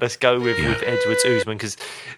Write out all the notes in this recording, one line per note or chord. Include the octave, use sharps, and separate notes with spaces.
A#4
B4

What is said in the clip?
Let's go with, Yeah. with Edwards Usman because